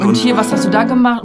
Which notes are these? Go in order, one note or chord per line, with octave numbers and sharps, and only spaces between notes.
A2 A3
B3
F3 C#4
C#4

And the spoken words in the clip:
und, Und, hier, was hast du da gemacht?